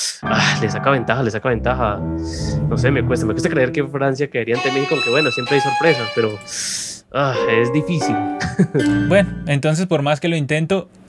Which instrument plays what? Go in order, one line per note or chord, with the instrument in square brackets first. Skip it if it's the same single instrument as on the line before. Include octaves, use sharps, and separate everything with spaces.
[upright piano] D2 C3 G3 D6 G6
[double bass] C2
E2
G#1 D2
E2 B2
E3
[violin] F#4
E6
G#5
D5
[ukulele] C#4 A#4 C5
D4 G4 F#5
[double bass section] A#1 C#3 G3 [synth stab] D4 G6